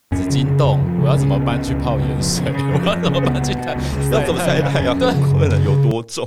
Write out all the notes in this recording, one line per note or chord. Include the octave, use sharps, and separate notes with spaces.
F2 C#4
C#3
C#3
F2
F2
C#3
C#2 C#4
B2
B2
C#2
C#2
B2
F2
C#3
C#3
F2
F2
C#3
C#2 B3
B2
B2
C#2
C#2
B2
F2
C#3
C#3
F2 C#4
F2
C#3
F#2
C#3
C#3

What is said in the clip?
紫晶洞，我要怎么搬去泡盐水？嗯、 我要怎么搬去太？要怎么晒太阳？很困难，有多重？